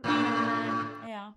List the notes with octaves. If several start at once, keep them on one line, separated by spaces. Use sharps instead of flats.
A2 A3 D4